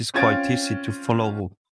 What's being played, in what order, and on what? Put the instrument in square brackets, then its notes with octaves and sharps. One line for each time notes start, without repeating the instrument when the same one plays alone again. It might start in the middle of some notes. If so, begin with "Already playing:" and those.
[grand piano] C4 C#4 F4 G#6 A6 D7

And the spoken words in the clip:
It's quite easy to follow